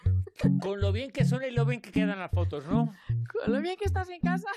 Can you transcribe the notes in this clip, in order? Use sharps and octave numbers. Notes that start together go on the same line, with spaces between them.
F#2
C#3 F#3 C#4
F#2
C#3 F3
C#3
F#3 C#4
F#2
D#3 A#3 C#4
A#2
G#3 C#4
F2
F3 B3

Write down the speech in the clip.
con lo bien que son y lo bien que quedan las fotos, ¿no? Con lo bien que estás en casa.